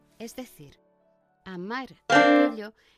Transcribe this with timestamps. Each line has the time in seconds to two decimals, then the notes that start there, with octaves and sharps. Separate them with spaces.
2.10 A#3
2.12 C4
2.15 D4